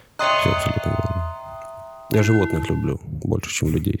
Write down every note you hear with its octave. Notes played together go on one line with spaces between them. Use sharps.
C#5 D#5 E5 G5 A#5 C6 D#6 F#6
E4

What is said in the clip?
все абсолютно делаю. Я животных люблю больше, чем людей.